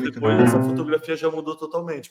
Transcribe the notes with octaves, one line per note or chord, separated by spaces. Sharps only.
A2
F#3
B2
A#2
C3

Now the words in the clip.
mês depois essa fotografia já mudou totalmente.